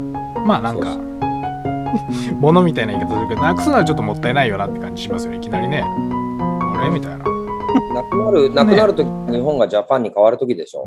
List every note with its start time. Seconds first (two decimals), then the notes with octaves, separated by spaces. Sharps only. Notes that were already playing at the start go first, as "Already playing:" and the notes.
Already playing: C#3
0.15 G#5
0.35 A#3 A#5
0.79 C#4
1.21 C#3 G#5
1.43 F#5
1.65 C#3 F5
1.86 G#5
2.08 B2
2.51 B2
2.94 F2 G#5
3.11 G#5
3.16 A#5
3.37 F2 B5
3.59 F5
3.80 D#3 F#5
4.24 F#3
4.67 A#3
5.10 A#3
5.53 F#3 G#5
5.82 A#5
5.96 B2
6.11 B5
6.39 F3 B5
6.61 C#6
6.75 B5
6.82 C#3 C#6
7.26 G#3 C#6
7.47 B5
7.60 B5
7.68 G#3 A#5
7.90 A#5
8.12 A#2 C#6
8.55 A#3
8.98 F3